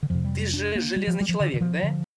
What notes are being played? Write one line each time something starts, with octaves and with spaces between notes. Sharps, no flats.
D3
F2 C3 F3
G3
G3
D4
A#3
G3
F3
G3
F3
D3
D3
F3
D3 F3